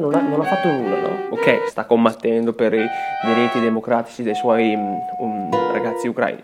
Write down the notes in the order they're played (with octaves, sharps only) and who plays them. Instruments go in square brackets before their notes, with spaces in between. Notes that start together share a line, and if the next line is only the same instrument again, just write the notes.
[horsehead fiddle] C#4 D4
C#5 G5
F#4 G4
A#4 B4
[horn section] D#5 F#5 G5
[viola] C#5 E5
[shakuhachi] F#5
[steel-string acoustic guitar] F4 A#4 B4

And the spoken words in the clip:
non ha, non ha, fatto nulla, no? Ok, sta combattendo per i diritti democratici dei suoi um, um, ragazzi ucraini,